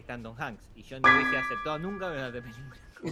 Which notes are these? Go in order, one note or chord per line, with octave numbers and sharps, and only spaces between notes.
D6 G#6 B6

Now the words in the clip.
están Tom Hanks y yo no hubiese aceptado nunca ver una película.